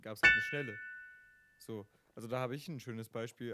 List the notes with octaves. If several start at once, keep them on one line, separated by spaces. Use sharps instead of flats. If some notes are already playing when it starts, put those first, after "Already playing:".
F#6 A6 C#7 E7